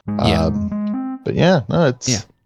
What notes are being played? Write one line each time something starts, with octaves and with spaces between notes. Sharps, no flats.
G#2 G#3
G#3
C4